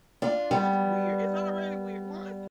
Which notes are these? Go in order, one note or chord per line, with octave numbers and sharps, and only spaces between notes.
D4 F4
G3 B3